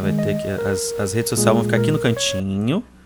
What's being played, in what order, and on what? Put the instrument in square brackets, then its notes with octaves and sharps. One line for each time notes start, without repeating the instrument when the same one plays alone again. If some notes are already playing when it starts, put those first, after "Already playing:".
Already playing: [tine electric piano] D#3 G#3
D#5
A#4
A#2 G#3 G#4
A#4
C#5